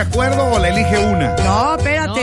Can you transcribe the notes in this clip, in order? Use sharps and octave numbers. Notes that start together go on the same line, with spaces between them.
B4 F5